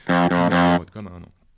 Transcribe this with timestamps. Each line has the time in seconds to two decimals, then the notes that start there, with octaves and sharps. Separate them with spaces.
0.09 F2
0.31 F2
0.51 F2